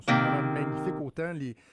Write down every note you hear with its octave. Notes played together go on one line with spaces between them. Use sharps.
C3 D#3 A#3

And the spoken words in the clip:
sont vraiment magnifiques, autant les,